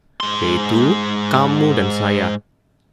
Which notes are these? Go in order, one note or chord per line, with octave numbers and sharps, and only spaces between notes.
G#2 C6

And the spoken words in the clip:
yaitu kamu dan saya.